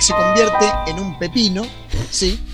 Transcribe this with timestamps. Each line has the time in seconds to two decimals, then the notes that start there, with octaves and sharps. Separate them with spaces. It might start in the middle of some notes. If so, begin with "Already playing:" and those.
Already playing: B5
0.10 D#5 A5 C6
0.53 G5 B5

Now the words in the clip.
se convierte en un pepino, sí,